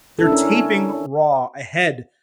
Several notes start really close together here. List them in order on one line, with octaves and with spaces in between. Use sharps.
A4 E4 D4 C#4 A#4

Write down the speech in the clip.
they're taping Raw ahead